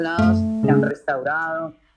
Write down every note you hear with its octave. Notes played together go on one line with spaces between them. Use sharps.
F#2 A3
C#3 G#3 C#4 G#4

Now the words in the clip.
lados se han restaurado,